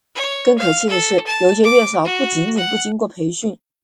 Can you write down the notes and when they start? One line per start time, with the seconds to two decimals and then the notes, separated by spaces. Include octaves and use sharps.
0.15 C#5
0.58 F5
0.89 A4
1.26 A5
1.63 D6
2.05 F#4
2.57 F#5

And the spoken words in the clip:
更可气的是，有一些月嫂不仅仅不经过培训，